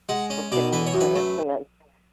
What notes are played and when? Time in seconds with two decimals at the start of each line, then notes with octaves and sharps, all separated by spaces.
0.09 G#3 F#5
0.30 C#4
0.52 B2 D5
0.73 E3 B4
0.87 C#5
0.94 F#2
1.00 B4
1.15 A3